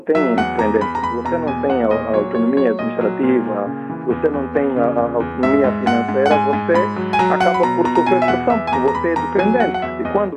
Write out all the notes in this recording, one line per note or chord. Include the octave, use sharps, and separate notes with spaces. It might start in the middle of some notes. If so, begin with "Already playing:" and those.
F#3 E5
E2 F#5
E2 A#5
E2 B5
A#5
E2 B5
B2 A#5
E2 G#5
E2 F#5
A#2 D#5
F#3 C#5
F#3 C#5
F#3 C#5
A#2 D#5
F#3
A#2
A#2
C#3
E3
E2
E2
E2
C#3
E2
E2
G#2 E5
G#2
G#2 F#5
G#2
F#5
G#2 G#5
G#2
G#2 B5
F#3
G#5
F#3 A#5
F#3 F#5
B5
B2 A#5
B2 A#5
A#5
B2 G#5
E5
E2 F#5
E2 E5
G#5
E2 A#5
A#5
E2 B5
E2 A#5
F#3 G#5
F#3 F#5
F#5
E2 E5
E2 D#5